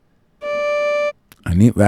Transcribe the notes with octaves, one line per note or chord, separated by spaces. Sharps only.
D5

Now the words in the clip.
אני,